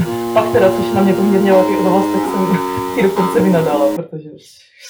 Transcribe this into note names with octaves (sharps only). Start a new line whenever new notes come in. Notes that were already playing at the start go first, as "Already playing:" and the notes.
A#2
G#2
F#2
F#2
F#2
G#2
F#2
G#2